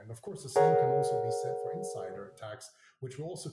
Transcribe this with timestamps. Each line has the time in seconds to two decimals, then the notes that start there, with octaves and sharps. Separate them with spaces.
0.56 G#4 A#4 C#5 F#5